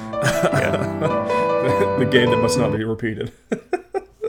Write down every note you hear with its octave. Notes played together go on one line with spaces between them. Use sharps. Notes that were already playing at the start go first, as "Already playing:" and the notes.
Already playing: A2
D5
E3
E5
G2 E5
E3
B4
A2 D5
B4
E3
D5
G2 B4
D3
A4
E2 B4
D3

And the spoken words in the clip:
Yeah. the, the game that must not be repeated.